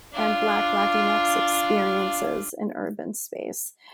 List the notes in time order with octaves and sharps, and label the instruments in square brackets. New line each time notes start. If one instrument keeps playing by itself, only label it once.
[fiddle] D4 F4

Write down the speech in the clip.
and Black Latinx experiences in urban space.